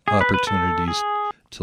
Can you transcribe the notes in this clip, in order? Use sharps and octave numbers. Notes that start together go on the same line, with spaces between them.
G#4
B4
B4
A4
G#4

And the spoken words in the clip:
opportunities to